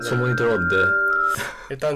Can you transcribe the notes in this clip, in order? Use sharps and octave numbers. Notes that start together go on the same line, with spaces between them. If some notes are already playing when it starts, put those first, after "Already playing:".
Already playing: D4 A4 C#5 E6 F6 G6
G6
F6
G4 D5 F6
E6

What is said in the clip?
네. 소문이 들었는데 일단